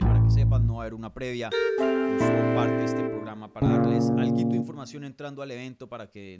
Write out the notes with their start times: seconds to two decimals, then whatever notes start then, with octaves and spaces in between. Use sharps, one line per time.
0.01 A1
1.52 G4 A4 A#4
1.78 C4 G#4 E5 F6
2.21 A#2 D4 E4 C6
3.62 A#2 C#3